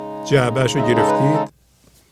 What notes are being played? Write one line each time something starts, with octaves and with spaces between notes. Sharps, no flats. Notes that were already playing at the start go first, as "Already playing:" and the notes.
Already playing: C#3 G#3 D#4
E5
D#5
A4
B4
A4